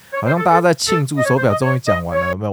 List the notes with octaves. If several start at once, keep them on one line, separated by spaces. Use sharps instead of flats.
C#5
C5
A4
A4
A4
D#5
C#5
C5
D#5
C#5
D#5
C#5